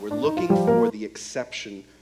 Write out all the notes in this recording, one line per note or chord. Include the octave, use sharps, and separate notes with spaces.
D4
D#4
F4
F3 G3 G4
A#3 A#4